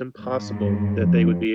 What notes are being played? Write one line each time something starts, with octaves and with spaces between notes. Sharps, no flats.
G#2
F2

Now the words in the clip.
impossible that they would be